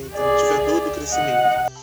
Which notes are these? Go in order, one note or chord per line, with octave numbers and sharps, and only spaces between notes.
G#4 D5
D#5 F#5